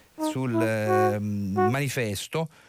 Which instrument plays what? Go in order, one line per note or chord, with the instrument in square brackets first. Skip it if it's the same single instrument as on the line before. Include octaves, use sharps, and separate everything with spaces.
[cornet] D#4
E4
F#4
F#4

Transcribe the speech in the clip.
sul eh, manifesto